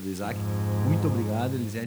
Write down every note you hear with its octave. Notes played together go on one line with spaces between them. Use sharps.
F2 G#2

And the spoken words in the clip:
do Isaac. Muito obrigado, Elisete.